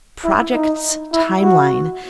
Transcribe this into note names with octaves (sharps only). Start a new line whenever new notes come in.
E4
D#4
E4
F#4